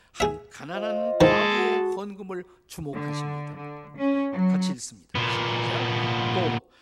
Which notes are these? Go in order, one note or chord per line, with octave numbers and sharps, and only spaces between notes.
G#4 E5
F4 C5 D#5
D#3 F3 G#3 A4
F#4
D3
D3
C#4
F#3
A#2 B3